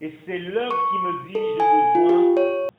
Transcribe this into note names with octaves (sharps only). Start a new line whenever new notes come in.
C#6
A4
G#5
F4
G4
C#5